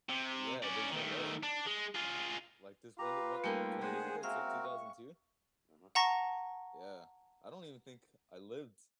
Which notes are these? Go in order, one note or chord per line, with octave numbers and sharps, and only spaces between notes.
C3
C#4 D5
D#3 A3
D4
G#3
F4 G#4
F4 G4 B4 A#5
G3 A3 A#3 C#4 D#4 A4
G#3 G#4 C5 F#5
C4 F#4 A#4 E5 F5 G5
C#6
F#5 A5 A#5 C#6 A#6